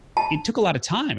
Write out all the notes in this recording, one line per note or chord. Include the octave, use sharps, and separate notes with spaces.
A5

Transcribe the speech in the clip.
it took a lot of time.